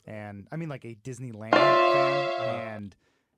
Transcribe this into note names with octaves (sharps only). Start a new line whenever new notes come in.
F4 C#5 D5 E5 F5